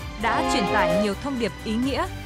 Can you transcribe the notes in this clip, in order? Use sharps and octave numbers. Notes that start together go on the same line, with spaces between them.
C4 F4 G#4 F5
D#5